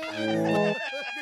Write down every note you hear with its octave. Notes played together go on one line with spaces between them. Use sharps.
A2
E3
G#3